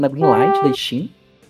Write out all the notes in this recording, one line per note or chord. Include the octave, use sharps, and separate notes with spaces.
G4